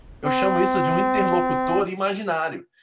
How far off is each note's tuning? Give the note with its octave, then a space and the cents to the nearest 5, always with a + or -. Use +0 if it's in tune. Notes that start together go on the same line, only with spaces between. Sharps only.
C4 -25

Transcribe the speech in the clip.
Eu chamo isso de um interlocutor imaginário,